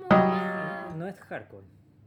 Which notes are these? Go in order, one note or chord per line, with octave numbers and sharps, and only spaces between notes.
F#3 G3 D#5